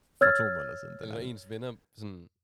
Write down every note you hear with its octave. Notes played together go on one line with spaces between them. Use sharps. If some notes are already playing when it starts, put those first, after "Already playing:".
C#5 E6 F6 G#6 A6